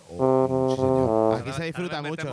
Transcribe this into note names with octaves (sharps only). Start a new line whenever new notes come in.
C3
C3
C3
A2